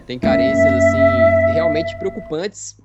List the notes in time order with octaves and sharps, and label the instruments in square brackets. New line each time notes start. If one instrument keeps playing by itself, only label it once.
[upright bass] F#2 A#3 [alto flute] E5